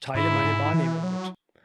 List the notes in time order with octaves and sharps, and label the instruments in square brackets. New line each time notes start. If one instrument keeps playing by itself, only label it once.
[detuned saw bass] G#2 [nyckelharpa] E4
[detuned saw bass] G#2
E3
F#3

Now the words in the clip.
teile meine Wahrnehmung mit.